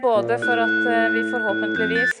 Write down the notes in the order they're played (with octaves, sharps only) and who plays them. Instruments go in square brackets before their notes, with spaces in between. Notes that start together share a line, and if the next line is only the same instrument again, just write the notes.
[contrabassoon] A#2
[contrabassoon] A2 [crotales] F#6
[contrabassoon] A2 [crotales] F#6
[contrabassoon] F2 [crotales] G6
[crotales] A6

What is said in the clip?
både for at eh, vi forhåpentligvis